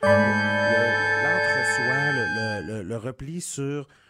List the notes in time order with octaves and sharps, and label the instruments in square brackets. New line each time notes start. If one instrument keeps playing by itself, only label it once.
[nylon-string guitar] G#2 A3 [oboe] A4 [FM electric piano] D5 B5 [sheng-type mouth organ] G#5 G6